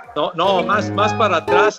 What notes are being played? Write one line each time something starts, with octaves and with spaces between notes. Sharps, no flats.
F#3 A#3
G#2
F#5 G#5 D#6
D4 E4 G#4 A5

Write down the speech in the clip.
No, no, más, más para atrás.